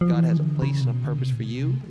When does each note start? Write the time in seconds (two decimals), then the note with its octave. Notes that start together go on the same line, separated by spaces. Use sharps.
0.01 F3
0.12 E3
0.37 D3
0.62 C#3
0.81 C3
0.85 B2
1.05 D3
1.18 B2
1.23 C3
1.33 A#2
1.41 B2
1.60 C3